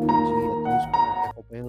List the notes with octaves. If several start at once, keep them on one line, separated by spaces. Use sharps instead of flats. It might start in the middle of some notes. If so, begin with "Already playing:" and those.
Already playing: D#2 D#3 A#3 F4
A#5
F#5
A#5